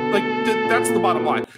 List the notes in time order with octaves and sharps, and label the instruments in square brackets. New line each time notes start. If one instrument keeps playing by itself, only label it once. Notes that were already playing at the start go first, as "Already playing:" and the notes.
Already playing: [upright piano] B2 D3 B3 [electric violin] A4
[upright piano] A3
A3
A#2 A#3
A#2 A#3
B2 B3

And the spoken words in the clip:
Like th- that's the bottom line.